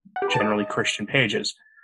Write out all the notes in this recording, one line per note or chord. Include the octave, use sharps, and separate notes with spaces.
F#5
G4
B4
A5
D#5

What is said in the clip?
generally Christian pages.